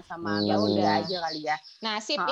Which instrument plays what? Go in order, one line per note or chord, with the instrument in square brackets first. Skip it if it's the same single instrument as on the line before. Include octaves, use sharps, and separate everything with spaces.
[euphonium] G#2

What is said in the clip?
sama Ya udah. aja kali ya Nah, sip, Ha-ha.